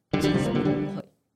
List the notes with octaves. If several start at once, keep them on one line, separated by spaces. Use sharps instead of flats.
D3 G3
D3 G3
C3 F3
F3 A#3
D3 G3
D3 G3